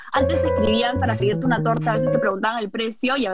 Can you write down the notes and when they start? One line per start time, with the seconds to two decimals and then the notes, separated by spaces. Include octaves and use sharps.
0.16 C5
0.20 F2 C#5
0.33 C5
0.45 B4
0.57 C#5
0.96 F#2
1.07 A2
1.20 B2
1.33 E3
1.45 E3
1.58 D#3
1.94 C5
2.07 C#5